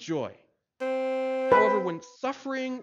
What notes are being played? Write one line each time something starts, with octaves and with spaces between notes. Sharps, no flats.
C4
B4